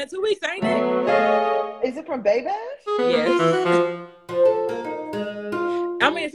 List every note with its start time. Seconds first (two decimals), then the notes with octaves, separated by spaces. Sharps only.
0.62 F#3 A3 B3 E5 C7
1.07 G#4 A4 C#5 D#5 F5
2.87 G#4
2.98 B3
3.13 A#3
3.26 F4
3.39 E3
3.53 F#4
3.65 F3
4.29 F3
4.45 A4
4.69 A#3
4.84 D#4
5.13 G#3
5.52 F4
6.01 G3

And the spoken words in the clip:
than two weeks, ain't it? Is it from Bay Bash? Yes. I mean, if